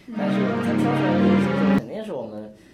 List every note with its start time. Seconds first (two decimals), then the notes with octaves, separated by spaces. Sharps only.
0.11 C3 G3 A#3 D#4
0.40 G#2 F3 A#3
0.71 C#3 G3 A#3 D#4
1.01 G2 G3 A#3 F4
1.31 F2 C#3 G3 C#4